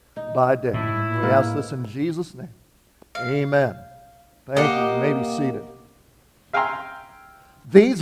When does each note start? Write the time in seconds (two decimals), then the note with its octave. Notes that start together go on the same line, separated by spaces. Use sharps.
0.17 D#4
0.74 A2 E4
1.22 G#2 A#3 B4
3.15 F5
4.57 A#3 G4 D#5 F#5
6.53 E5 F5 G5 G#5 A#5 C6